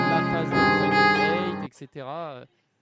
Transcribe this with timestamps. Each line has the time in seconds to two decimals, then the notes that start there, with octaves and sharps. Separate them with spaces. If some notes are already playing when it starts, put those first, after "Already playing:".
Already playing: C3 F3 G#3 C#4 G#4
0.52 G2 D#3 G3 C4 G#4
0.92 G#4